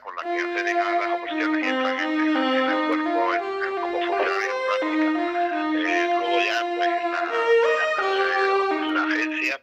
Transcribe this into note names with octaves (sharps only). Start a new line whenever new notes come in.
F4
D#4
C4
D#4
C4
D#4
F4
G4
F4
G4
C5
D#4
F4
D#4
F4
F4
F4
A#4
D#5
G4
G4
D#4